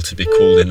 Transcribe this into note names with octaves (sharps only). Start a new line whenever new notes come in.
A4